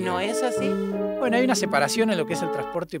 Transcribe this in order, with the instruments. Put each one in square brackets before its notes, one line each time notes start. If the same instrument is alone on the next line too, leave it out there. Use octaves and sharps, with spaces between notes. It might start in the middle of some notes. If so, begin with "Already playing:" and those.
Already playing: [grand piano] C4 [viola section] A#4
[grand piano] D#4 [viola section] A4
[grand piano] G3
[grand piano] D#4 [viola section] G#4
[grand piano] G3
[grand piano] A3 [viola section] A4
[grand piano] A3
[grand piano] C#4 [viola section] A4